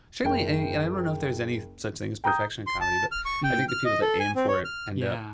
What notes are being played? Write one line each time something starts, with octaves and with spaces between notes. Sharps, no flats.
F#1 G5
G5 A#5 D#6 G6
C6
A5
F6
C#6
G5
F6
D#5
A4
G#5
C4
C#5
F6